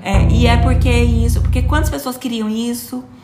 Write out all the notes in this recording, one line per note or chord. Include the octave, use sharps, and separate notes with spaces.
A#1 E2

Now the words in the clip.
É, e é porque isso, porque quantas pessoas queriam isso,